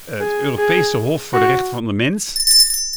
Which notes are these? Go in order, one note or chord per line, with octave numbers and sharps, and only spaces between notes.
G#4
G#4
F#4